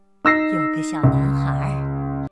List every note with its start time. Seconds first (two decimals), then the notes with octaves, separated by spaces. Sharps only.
0.25 D#4 E6 A#6 C7
1.04 C#2